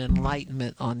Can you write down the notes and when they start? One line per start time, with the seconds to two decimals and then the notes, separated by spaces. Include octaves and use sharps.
0.09 F#3
0.24 E3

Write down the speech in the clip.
enlightenment on